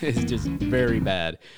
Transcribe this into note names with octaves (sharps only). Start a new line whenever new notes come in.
F2 E3 A#3 B3
G1 D2
C#2 E3 C#4
A#1 G#2 D4
C#2 G2
F#1 D#2 E3 C4